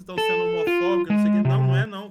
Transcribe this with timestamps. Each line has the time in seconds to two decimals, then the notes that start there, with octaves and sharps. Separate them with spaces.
0.18 A4
0.67 F4
1.10 G#3
1.45 C3